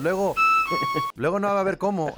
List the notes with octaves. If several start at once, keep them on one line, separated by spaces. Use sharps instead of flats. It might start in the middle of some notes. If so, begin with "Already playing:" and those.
E6
C#6